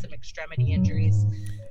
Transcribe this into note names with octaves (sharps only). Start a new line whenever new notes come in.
B2
F#2
F#3
G2
G#2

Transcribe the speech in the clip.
some extremity injuries.